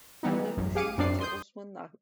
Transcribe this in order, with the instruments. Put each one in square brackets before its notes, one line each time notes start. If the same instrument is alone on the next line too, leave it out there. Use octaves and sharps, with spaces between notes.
[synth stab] E3 G3 B3 D#4
A1 F#2
G4 G#4 F5 D6 C#7 D#7
F#2 C4 D4 D5 C7
C6 D#6 G6